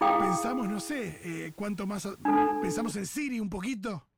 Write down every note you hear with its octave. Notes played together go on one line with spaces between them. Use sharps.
E4 G#4 F5 G5 D#6
D4 A4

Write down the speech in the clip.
pensamos, no sé, eh, cuánto más. Pensamos en Siri un poquito.